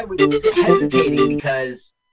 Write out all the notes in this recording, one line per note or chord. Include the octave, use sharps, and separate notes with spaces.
D3 G4
A4
A4
F4
F3 G4
D3
C3 G4
D3
G4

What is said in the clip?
I was hesitating because